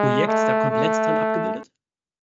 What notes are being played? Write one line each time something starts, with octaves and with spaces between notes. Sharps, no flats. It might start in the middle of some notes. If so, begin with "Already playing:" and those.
Already playing: G#3
A3
A3